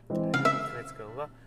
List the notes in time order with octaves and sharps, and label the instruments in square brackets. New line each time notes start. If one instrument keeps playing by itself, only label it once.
[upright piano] E3 G#3 C4
[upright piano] C#3 [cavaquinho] F5
[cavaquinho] E5